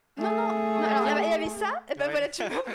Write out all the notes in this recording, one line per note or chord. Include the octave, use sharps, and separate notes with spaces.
A3 G#4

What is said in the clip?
Non, non, alors il y avait ça, et ben Ouais. voilà, tu